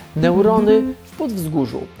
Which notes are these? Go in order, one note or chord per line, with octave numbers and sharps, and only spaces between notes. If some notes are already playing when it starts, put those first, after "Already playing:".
B3
G#3
F#3
A#3
C4